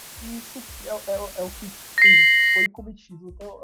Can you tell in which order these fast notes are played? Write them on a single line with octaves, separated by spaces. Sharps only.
A#6 C7 F#7